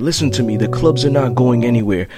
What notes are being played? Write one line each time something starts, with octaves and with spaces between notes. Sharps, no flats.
G2 G3 B3 F#4 C#5
A2
B2
F#3 A3 D4 A4 D5